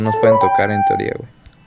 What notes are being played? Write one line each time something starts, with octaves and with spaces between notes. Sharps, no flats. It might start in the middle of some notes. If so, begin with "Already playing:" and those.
A5
A4
C#5
B5
G5